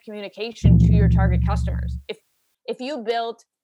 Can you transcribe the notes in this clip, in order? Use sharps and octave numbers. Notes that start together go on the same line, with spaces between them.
C#2 A#2 E3 F3